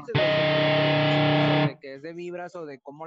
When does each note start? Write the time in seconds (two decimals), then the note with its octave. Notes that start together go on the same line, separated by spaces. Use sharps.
0.15 D3 D#5